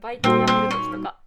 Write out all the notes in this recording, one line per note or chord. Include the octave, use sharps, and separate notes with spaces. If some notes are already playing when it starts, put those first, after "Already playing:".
A#2 G3 A#3 C4 D#4 F#4
C4
C#4